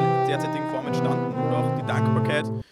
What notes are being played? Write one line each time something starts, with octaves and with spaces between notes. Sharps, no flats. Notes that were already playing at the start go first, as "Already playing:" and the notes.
Already playing: C3 E3 G4
D#4
C3 E3 B3
B2 D#3 C4
A2 C3 A3